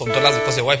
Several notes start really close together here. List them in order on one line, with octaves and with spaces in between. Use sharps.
A4 E4 D4